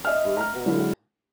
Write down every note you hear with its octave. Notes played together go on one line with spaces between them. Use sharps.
D#5 E5 F6
A#5 F6
D3 F#3 G#3 E4